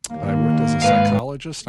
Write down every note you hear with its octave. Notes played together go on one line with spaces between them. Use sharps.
D#2 A#3
G#2 B4 F5